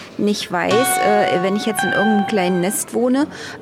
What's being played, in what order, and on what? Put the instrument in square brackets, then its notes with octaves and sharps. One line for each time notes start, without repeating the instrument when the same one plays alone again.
[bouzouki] F#4
[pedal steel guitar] G5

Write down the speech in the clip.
nicht weiß, wenn ich jetzt in irgendeinem kleinen Nest wohne,